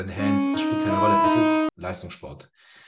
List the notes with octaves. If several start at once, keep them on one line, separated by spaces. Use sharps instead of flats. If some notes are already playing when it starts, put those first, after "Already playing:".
C#4
D#4
E4
D#4